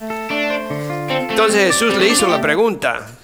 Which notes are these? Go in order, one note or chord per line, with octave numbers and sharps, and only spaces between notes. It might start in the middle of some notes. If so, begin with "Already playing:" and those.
Already playing: A3
A4
A3 D4
C5
D3
F4
C4 A4
A3 C4
C4
D5
G3 C4
A3
D4 D5
F4
A3 G4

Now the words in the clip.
Entonces Jesús le hizo la pregunta.